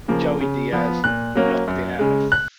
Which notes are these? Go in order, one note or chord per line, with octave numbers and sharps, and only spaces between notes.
C#3 F3 A#3
C#3
F3 B3
A#2 F#6
F#3 A#3 C#4
F#2
C#3 G#3
F#6